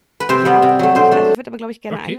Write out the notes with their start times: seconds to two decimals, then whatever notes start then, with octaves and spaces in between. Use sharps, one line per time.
0.20 B4
0.29 C3 C5
0.45 G3 B3
0.62 C3
0.79 F#3 A3
0.95 B2 C5
1.11 A3 D4